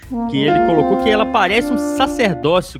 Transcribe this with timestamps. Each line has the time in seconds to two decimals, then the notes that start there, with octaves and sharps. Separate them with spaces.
0.10 C4
0.14 A#3
0.34 G#3
0.48 F4
0.54 A#3
0.75 C4
1.56 D4